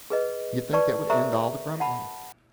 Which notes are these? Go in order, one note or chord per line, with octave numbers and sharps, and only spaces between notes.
G#4 B4 D#5
B4 D5 A5 C#6
G#4 A#4 C5 E5 A#5 C#6
F#5 A5 B5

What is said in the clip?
You'd think that would end all the grumbling.